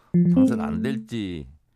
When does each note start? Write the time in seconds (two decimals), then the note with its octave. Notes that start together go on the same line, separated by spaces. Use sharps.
0.14 F3
0.25 F3
0.37 C4
0.48 A3